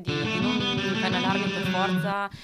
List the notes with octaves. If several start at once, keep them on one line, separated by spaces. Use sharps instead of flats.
D3
A3
B3
B3
G3
A3
B3
G3
G3
F#3